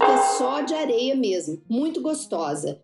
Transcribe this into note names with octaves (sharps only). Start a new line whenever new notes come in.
C4 G#4 A#4